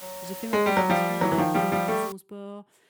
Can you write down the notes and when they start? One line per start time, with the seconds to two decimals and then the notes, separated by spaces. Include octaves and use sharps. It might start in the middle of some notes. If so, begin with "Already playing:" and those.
Already playing: F#3
0.53 G#3
0.66 G3
0.77 F#3
0.89 F3 G3
1.21 E3 F#3
1.32 E3
1.38 D#3 F3
1.54 F3 G3
1.72 F3 G3
1.88 G3 A3